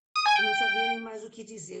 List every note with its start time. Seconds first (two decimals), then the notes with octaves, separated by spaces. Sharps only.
0.16 D#6
0.26 G#5
0.36 G5